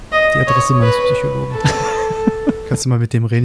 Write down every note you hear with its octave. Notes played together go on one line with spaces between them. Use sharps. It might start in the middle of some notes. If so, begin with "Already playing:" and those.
D#5
C#5
B4
A4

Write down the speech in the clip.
die Adresse meines Psychologen. Kannst du mal mit dem reden?